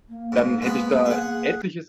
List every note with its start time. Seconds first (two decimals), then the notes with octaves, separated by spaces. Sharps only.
0.09 A#3
0.32 G#2 A#3
0.62 G#3 B3 B4
1.06 G#4 F#5